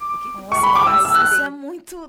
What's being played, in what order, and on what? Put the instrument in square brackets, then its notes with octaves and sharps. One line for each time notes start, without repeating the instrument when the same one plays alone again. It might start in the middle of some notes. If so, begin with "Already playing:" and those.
Already playing: [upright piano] D6
C#6
B5
D6
E6
E6
F#6